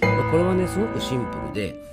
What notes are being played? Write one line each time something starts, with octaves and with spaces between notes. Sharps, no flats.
A1 B4 C7